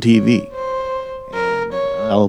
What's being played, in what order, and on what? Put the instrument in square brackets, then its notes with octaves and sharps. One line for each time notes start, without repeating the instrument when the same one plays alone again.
[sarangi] C#5
C5
A#4
C#5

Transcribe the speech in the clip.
TV. And I'll